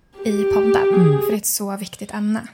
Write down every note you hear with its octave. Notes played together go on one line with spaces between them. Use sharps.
G4
G#4